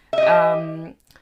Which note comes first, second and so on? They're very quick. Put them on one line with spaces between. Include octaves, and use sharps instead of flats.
E5 D#5 G4